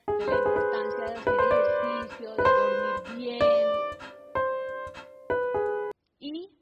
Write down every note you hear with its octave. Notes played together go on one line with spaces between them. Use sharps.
G#4
C5
B4
G#4
B4
B4
C5
D5
B4
C5
D5
C5
B4
G#4